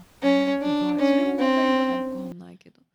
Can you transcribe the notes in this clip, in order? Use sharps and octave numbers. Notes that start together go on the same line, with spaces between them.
C#4
D4
C#4
C4